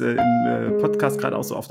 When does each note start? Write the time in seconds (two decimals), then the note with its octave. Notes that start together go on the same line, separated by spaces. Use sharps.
0.18 F5
0.67 G#3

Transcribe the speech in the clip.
äh, im äh, Podcast gerade auch so oft